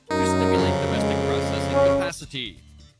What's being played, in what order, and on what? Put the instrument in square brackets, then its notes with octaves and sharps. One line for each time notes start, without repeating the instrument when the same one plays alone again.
[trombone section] F#2 A#4 [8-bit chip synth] D#4
[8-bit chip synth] F2 C#3
[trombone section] G#3
C#4